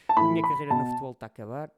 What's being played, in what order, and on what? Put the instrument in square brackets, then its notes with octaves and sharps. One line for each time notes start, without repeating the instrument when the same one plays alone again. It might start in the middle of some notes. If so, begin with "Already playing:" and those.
[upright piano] A5
A2 E3 B5
B5
B2 A5